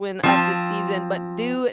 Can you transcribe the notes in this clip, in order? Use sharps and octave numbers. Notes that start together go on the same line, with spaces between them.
F3 C4